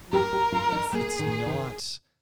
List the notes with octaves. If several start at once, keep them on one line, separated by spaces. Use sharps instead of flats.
G4 A#4
G4
F4
D#4
A#3 G#4
D#3
D#3